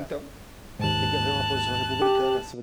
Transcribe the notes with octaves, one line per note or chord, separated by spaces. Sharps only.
D#2 G#2 A5 F#6
G4